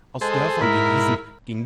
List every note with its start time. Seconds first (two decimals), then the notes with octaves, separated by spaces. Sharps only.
0.21 G#3 G#4 A4 C5
0.61 G#2 E4 A#4 B5